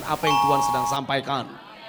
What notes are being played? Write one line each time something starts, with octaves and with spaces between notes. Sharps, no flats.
G#5 A#5 C#6